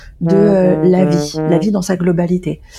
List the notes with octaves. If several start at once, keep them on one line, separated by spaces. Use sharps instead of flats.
E3
D#3
D3
D#3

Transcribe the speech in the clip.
de euh, la vie, la vie dans sa globalité,